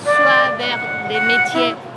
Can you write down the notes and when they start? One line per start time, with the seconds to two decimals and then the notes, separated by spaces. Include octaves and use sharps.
0.05 D5
0.60 F#5
1.12 F#5
1.53 E4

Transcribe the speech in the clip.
soit vers des métiers